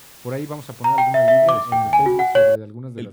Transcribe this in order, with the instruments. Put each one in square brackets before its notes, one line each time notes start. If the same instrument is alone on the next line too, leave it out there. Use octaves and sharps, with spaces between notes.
[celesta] A#5
G5
E5
E5
D6
G5
G#5
F#4
F#5
C#5